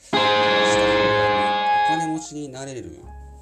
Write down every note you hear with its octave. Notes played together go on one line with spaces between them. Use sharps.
G#4 C5